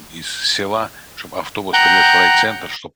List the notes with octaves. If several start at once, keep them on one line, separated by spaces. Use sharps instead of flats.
F#5 G5 A#5 F#6 G6